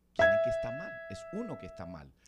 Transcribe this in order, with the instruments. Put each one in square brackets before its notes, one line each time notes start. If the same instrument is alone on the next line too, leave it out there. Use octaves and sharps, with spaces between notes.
[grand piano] E5 G#6